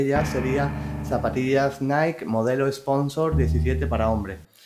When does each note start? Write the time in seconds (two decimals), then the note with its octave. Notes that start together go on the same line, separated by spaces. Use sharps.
0.15 D2 G#2 B2
3.32 D#2